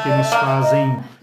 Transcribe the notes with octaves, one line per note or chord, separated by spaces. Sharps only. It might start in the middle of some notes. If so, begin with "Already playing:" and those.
Already playing: A3
D5
D#5
E5
A#3 F5
E5
D#5